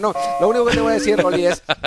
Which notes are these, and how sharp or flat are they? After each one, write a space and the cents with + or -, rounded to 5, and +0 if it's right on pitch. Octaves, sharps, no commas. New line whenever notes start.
C#5 +0 F5 +0 C#6 -35
D4 +0 B4 +25